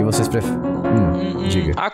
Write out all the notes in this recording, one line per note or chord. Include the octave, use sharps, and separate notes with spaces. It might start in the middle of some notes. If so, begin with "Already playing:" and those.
Already playing: D3
D2 C#4 F4
F1 B3
C#4
F1
C#4 F4
F2
F1